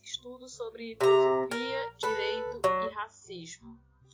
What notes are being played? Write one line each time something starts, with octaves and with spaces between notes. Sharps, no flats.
C3 A#5
A#4
A4 B4
F#3